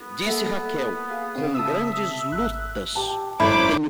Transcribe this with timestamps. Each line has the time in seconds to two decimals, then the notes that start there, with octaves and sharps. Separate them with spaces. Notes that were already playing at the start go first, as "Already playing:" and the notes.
0.01 B3
0.26 A#3 A4 E5 F#5
1.10 G#4 F5
1.36 C#3 C4
1.55 E5 A5 D#6 E6
2.32 G#1 F#6
2.95 G4 A5
3.40 G#1 F#2 A3 E4 C5 C#5 B5 D6